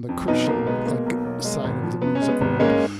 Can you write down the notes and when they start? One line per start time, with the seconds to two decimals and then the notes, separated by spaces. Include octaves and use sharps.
0.09 F2
0.28 B1 B3 D#4
0.47 B1 A#3
0.67 G#3 B3
0.86 B2 A#3
1.06 B1
1.25 B1
1.45 G#3
1.64 G#1
1.83 F3
2.02 F#2 B3
2.15 C#4
2.22 G#3
2.28 B3
2.41 G#1
2.60 G#3 A#3 C#4